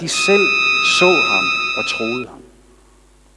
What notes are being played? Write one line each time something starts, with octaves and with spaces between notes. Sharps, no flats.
D#6 E6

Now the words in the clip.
de selv så ham og troede ham.